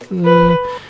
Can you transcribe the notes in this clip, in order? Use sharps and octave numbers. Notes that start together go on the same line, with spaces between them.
B4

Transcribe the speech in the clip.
Y,